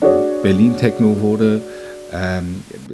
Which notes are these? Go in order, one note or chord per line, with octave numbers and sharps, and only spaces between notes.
D4 F#4 G#4 C#5